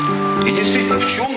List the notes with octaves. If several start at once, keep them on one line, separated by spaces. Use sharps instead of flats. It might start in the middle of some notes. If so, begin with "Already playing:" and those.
Already playing: D3 D6
G3
G3
G2
B3 E6